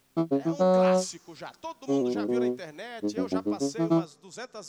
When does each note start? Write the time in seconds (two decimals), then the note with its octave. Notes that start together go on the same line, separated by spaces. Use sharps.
0.17 E3
0.31 C#3
0.45 E3
0.59 F#3
1.88 C#3
2.02 B2
2.14 G#2
2.28 B2
3.03 G#2
3.17 F#2
3.31 F#2
3.46 G#2
3.60 C#3
3.79 E3
3.90 E3